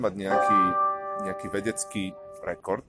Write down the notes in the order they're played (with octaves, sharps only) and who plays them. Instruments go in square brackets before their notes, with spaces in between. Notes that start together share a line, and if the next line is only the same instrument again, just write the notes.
[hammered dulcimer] G4 D5